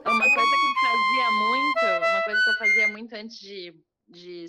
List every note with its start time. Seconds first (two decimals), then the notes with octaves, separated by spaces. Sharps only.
0.06 D6
0.21 D#7
0.37 C#6
0.76 C6
1.76 E5
2.01 E5
2.32 F#6
2.64 C7